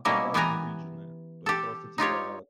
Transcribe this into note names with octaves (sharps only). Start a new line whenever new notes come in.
B2 G3 A#3 C#4 E4 D#5
E3 B3 G4 G#5 A#5
G4 A4
D#4 F4 G4 C#5